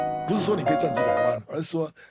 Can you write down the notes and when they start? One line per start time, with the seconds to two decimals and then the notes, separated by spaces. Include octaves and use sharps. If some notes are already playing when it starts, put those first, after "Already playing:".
Already playing: G#1 F#2 D#3 F#3 B4 D#5 F#5
0.35 A#1 A#2 F#3
0.66 C#5 F5
0.96 B4 D#5
1.08 F5
1.17 D#5